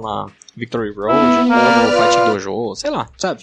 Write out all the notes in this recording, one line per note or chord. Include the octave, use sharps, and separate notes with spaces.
B3 E4
A#3 B4 D5 F6
F4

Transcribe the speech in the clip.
na Victory Road, ou no Fighting Dojo, sei lá, sabe?